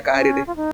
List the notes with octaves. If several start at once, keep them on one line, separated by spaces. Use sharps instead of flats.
C#4
F4
D#4